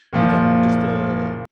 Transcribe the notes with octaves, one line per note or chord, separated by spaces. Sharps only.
F#1 A#2 F3